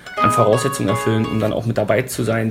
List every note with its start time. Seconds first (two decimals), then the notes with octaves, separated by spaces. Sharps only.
0.06 F#5
0.17 B3 G#4 D#5
0.53 C#5
0.88 B3 G#4 C#5
1.24 C#5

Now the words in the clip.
an Voraussetzungen erfüllen, um dann auch mit dabei zu sein?